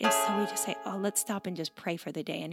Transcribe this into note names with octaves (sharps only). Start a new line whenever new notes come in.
A3 C#4 G#4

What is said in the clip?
If so, we just say, oh, let's stop and just pray for the day and